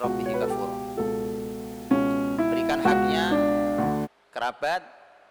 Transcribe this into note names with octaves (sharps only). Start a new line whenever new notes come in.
C#2 B2 F#4
C#5
B4
A4
G4
C#2 B2 A4
C#2 B2 C#4
E4
C#2 B2 F#4
D4
D2 D3